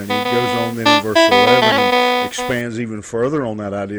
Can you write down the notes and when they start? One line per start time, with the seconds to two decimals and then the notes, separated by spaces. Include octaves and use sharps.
0.10 B3
0.25 B3
0.86 D4
1.16 E4
1.32 B3
1.47 B3
1.62 A3
1.71 C#4
1.78 B3
1.92 B3
2.38 B3